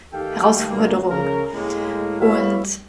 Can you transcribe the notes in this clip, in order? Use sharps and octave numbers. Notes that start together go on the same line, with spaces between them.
D#3 A3 G4 A4 F5 G5
B2 D3 F3 A#3
C#3 A#4
A2 G#3 A#3
B3 E4 C#5 E5 F5